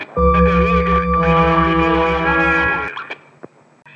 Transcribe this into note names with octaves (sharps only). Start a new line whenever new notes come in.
C#2 F3 B4 D6
E3
C#4